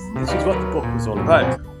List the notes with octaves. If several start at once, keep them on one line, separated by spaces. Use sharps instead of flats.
C3
D#4 G4 B4 D5 F5
F#3 A#4 B4
A#2
G2 A#2 F#3
B2 F3 C4 F#5 G#5